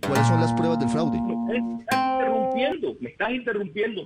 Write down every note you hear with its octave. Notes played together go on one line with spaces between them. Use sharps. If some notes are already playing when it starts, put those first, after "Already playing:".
G2
A#2
C4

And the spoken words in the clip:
¿Cuáles son las pruebas del fraude? Me estás, interrumpiendo, me estás interrumpiendo.